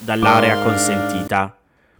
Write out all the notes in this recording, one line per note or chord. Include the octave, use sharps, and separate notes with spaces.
G#2 A#4 D5 F5 C6 D6
D4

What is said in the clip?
dall'area consentita.